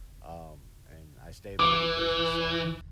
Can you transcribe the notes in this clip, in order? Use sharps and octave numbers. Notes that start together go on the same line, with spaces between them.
E3 D6